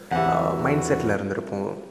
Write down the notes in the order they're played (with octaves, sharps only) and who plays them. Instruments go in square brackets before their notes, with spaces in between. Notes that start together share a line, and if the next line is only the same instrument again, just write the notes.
[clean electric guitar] E2 E3 [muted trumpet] F#5
[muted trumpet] F#4